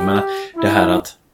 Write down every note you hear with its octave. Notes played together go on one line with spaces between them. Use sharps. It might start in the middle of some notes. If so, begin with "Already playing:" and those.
Already playing: G4
E4